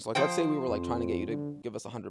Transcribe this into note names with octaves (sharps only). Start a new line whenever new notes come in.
F3 C5 G5
F2
D3